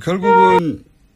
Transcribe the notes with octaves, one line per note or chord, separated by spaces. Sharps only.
A#4